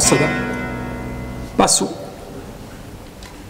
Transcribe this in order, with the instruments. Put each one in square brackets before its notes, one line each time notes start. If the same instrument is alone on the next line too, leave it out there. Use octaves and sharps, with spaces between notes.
[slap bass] B1 G3 B3 [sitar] F#3 E4 F4